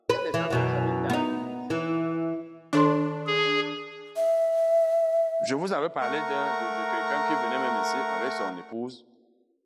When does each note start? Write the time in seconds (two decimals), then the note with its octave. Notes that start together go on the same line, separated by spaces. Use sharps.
0.10 B4
0.34 E3
0.50 F#2 B2 E3
1.10 B3 D#4
1.70 E3
2.73 D#3 D4 A4 C6
3.27 G#4
4.16 E5
6.01 A3 A#4 F#5 A#5 C#6